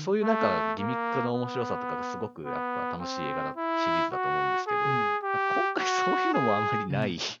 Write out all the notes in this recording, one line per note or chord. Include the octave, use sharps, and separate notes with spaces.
A3
A#3
B3
B3
C4
E4
F#4
G#4
G4
F#4
G#4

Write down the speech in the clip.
そういうなんかギミックの面白さとかがすごくやっぱ楽しい映画だ、シリーズだと思うんですけど、うん。今回そういうのもあまりない